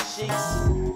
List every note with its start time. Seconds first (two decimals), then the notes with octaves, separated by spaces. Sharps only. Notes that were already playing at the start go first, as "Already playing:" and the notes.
0.22 C3
0.29 C#3 G#3 E4 G4
0.44 E3
0.60 C#3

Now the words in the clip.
sheets.